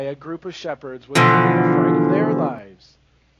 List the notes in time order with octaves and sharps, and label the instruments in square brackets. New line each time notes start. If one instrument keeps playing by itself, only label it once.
[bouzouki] B2 D3 E3 F3